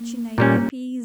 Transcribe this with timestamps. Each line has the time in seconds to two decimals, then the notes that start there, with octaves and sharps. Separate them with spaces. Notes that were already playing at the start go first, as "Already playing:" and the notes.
Already playing: A#3
0.38 A#2 G3 A#3 C#4